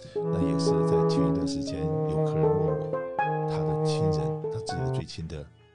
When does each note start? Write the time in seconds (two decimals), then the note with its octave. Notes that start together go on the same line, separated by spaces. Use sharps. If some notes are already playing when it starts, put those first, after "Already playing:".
Already playing: C5
0.16 E3 G#4
0.41 C#4
0.67 G#4
0.92 G#4
1.17 C#4
1.42 C#4
1.67 D#3 D#5
1.92 C5
2.18 D#5
2.43 A4
2.68 C5
2.93 C5
3.19 D#3 G#5
3.44 G#5
3.68 G#5
3.94 C#5
4.19 G#5
4.44 A4
4.69 C3 F#5